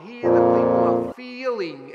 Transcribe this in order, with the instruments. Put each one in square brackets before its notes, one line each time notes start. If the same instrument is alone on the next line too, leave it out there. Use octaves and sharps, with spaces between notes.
[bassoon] F2 [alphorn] A#2